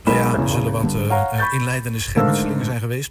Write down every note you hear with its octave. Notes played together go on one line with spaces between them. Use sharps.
B1 G#3 A#4 B5 E7
E2 C#3
G2 D3
C#5 F5 F#5 A#5
B5 C#6 G6 A6
G#2 D3 A3 A#4 F5 E6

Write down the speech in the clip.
Nou ja, er zullen wat uh, inleidende schermutselingen zijn geweest.